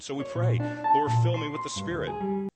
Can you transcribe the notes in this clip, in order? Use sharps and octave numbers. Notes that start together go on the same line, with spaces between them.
C#5
A#2
D4
A5
A#2
C6
C6
G2
D2
G#4
G3